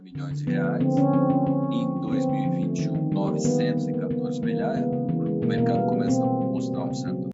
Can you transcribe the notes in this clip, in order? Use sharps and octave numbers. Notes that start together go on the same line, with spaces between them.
D3
D3
F3 B3
A3
D3 C4
D3 C#4
F3 C4
A3 C#4
D3 C#4
D3
F3
A3
B3
D3 C4
D3
F3
A3
D#3
D#3
G3
A#3
D#3 B3
D#3
G3
A#3
C#3 B3
C#3
E3 A#3
G#3
C#3 B3
C#3
E3
G#3
B2 A#3
B2 A#3
G3 B3
A#3
B2 C4
B2
G3
A#3
C#3
C#3
F#3